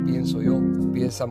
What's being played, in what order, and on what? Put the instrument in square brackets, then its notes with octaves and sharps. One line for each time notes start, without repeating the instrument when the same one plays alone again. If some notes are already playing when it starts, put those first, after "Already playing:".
Already playing: [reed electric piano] D3 F3 C4 E4
E3 G3 C4 F4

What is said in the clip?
pienso yo, piensan